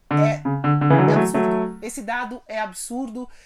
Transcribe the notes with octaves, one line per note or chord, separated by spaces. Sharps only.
D3
C#3
D3
D3
C#3 E3
D3 F#3
E3 G#3
F#3 A3
F#3 A3